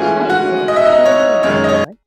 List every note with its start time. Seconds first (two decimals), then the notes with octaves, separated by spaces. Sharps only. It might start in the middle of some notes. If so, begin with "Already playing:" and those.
Already playing: G#2 E3 A3 C#4 G#4 G#5
0.29 F#4 F#5
0.68 D#5
0.76 E5
0.85 D#4 D#5
1.06 C#5
1.43 F#2 D#3 G#3 C#5
1.64 D#5
1.69 C#5